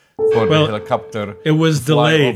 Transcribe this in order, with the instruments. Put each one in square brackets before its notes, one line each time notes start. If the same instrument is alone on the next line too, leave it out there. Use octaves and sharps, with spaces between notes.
[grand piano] A4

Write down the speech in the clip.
for Well, the helicopter. It was delayed.